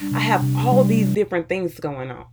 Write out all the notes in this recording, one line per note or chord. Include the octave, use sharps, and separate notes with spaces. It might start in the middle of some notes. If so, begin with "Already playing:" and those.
Already playing: G3 D4
C3
C3
G3